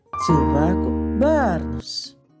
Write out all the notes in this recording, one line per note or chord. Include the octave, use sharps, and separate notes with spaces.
D6
C6
D#2 D#3 A#3 A#5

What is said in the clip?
cilvēku bērnus.